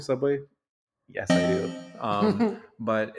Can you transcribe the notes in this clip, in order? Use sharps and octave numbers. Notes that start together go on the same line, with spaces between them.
F3 C4 D#5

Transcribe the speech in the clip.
Subway? Yes, I do. Um, but